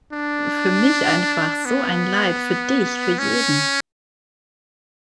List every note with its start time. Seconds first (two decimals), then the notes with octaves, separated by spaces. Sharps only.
0.13 D4
1.66 B3
3.19 C#4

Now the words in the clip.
für mich einfach so ein Leid, für dich, für jeden.